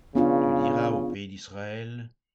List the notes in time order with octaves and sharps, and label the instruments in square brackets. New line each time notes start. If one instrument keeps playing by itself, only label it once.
[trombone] C#3 [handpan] B3 D4 F4